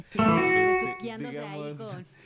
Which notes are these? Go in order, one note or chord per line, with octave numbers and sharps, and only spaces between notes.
A3
E3
F#4